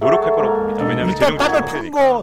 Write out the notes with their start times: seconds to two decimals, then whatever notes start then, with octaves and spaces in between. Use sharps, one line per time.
0.01 F#3 A3 G#4 E5 A5
0.38 G#2 A#3 A#4
0.79 B2 D4 A4 D#5
0.97 C#2 D#4
1.37 A#2 F#3 G#5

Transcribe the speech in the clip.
노력할 거라고 봅니다. 왜냐하면 일단 재정 땅을 지출 판 확대니까.